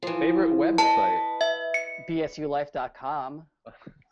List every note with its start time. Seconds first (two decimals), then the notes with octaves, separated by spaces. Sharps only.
0.03 E3 F3
0.78 B4 D#5 A5
1.41 E5
1.74 C#7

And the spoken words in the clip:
favorite website? BSULife.com.